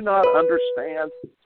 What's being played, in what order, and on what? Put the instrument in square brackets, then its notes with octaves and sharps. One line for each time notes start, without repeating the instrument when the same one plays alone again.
[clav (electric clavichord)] B4